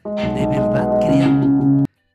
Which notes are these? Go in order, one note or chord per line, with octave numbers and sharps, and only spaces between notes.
G#3
B1
B1
G#3
B2
G#3
C#3
C#3
C#3
C#3